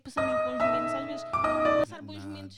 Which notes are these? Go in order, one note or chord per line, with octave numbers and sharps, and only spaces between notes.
D#5 D#6
E5 E6
D6
D#5 D#6
D5 D6